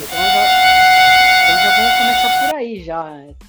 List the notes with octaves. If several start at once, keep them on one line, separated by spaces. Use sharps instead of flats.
F5 F#5